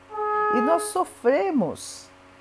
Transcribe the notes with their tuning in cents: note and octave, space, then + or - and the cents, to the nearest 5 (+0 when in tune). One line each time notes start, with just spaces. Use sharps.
G#4 +25